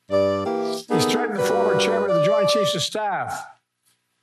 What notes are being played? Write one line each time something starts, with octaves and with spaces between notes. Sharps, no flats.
G2 D5
E3 A#3 E4 G4
A#3 B3 D#4 G#4 A4
G2 G3 F#4 A#4 B4
D5